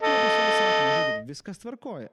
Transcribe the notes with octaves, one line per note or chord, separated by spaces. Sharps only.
A4 D#5